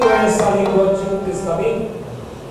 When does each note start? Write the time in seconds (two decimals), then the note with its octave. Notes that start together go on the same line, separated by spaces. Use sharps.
0.02 C4 A#4 C5 G5
0.39 G3 A#3
0.66 A#3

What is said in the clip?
conhece a lei do Antigo Testamento,